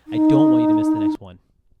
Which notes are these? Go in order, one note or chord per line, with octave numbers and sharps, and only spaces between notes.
D#4